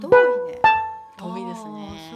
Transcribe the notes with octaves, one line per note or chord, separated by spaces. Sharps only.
B4
A5